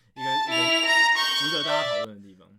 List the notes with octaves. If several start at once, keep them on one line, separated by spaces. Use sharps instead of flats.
A5
E4 F7
A#5
C#6 G6
D5 E5